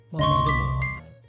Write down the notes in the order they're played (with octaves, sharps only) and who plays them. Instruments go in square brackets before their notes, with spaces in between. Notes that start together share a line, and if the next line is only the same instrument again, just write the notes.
[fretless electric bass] G1 D2 D4 [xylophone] D#5 C6 C#6
[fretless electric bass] C2 [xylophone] D6 B6
[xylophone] C7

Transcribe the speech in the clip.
まあまあでもあの